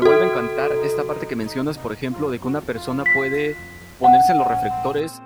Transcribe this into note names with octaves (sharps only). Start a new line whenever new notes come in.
F#4 A4
B6
F#5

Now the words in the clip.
vuelve a encantar esta parte que mencionas, por ejemplo, de que una persona puede ponerse en los reflectores